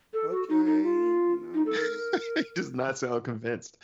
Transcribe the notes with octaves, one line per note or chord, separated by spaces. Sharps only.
A4
F#4
D#4
D#4
F4
D#4
A4
A#4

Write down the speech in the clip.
Okay. You know. he does not sound convinced.